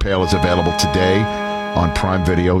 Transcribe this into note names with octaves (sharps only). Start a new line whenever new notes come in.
G#3 G#5